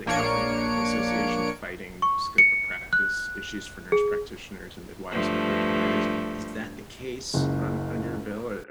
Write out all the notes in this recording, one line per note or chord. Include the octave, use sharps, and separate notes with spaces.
A#1 A#3 D4 C#5 C#7 D7
C#6
C#7
F#6
G#4
G2 F3 A3
F#1 C#2